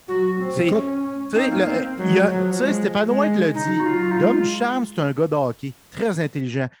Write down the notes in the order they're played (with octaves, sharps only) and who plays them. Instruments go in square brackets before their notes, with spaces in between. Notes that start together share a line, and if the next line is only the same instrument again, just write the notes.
[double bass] F#3 [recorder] F#4
[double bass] C4
C#4
[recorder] C4 [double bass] D#4
[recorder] A#3
[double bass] A#3 [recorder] C4
[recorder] F#3 [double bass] G#3
[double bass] F3 [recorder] F#3
[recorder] G#3
G#3
[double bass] D#3
[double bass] C#3 [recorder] D#4
[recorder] F#4
[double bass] F#3 [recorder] F4
[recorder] D#4
[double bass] G#3 [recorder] F4